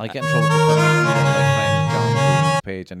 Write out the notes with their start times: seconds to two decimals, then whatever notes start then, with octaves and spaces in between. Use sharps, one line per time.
0.21 D#3 C#5
0.41 C#5
0.50 A#4
0.68 D#4
0.76 F4
1.04 C#3 C#4
1.14 A#3
1.24 C#3 C#4
1.45 G#2
1.65 D#3
1.86 A#2 A#3
2.07 C#3
2.14 C#4
2.28 D#3
2.42 C#4